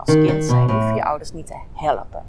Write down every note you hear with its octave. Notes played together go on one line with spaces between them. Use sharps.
D#3
D#3
B2
A2